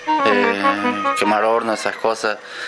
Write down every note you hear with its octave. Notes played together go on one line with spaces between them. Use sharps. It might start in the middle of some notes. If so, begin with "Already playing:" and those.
D#4
C#4
B3
A#3
C#4
B3
C#4
D#4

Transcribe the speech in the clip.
eh, quemar horno, esas cosas.